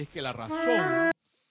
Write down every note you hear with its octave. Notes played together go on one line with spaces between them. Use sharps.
D#4
E4
F#4
E4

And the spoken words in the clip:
es que la razón,